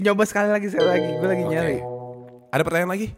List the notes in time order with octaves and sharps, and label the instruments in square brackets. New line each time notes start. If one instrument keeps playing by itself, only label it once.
[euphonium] B2 [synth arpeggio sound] D#3 G6 B6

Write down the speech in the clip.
Nyoba sekali lagi, sekali lagi. Gue lagi Oke. nyari. Ada pertanyaan lagi?